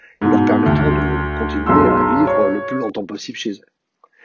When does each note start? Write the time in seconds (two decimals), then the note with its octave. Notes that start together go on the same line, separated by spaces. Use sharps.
0.22 G#2 B2
0.66 D2
1.66 B1 F#2 G#4 C6 E6
2.27 C#5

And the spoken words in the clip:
et leur permettront de continuer à vivre le plus longtemps possible chez elles.